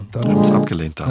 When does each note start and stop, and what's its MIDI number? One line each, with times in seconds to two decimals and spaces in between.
0.21 0.62 46
0.21 0.62 50
0.21 0.62 53
0.21 0.62 55
0.21 0.62 56